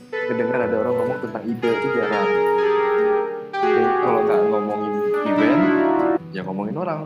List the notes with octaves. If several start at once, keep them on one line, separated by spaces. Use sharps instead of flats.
A4 B4
G#4 A#4
A4
G#4 A#4
G#4
G4 A4
G4
F#4 G#4
D4
D#4
E4
F4
E4 F#4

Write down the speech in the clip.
ngedengar ada orang ngomong tentang ide itu jarang. Kalau nggak ngomongin event, ya ngomongin orang.